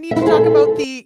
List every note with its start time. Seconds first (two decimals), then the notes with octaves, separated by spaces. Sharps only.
0.11 E5
0.16 E4
0.21 C5
0.27 G#4
0.32 A4